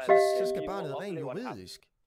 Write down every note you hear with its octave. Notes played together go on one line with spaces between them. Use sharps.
G4 D#5 F5